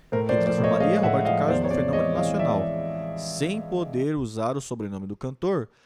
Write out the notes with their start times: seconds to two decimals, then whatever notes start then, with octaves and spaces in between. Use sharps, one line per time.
0.12 A2 A#4 C5
0.29 C5 D5
0.36 F3
0.47 C5 D5
0.58 A2
0.64 C#5 D#5
0.80 G#3 D#5 F5
1.03 A2 E5 F#5
1.25 F3 D#5 F5
1.48 E2 C5 D5
1.64 C#5
1.70 C3 C5 D5
1.93 G#3 C#5 D#5
2.15 E3 D#5 F5
2.39 D5 E5